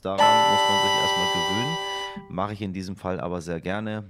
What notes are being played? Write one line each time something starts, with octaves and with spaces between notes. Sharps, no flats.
G4 D5 A5 B5 E6